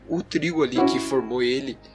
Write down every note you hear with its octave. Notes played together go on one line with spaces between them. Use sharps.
C#4 E4 F#4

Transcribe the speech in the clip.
O trio ali que formou ele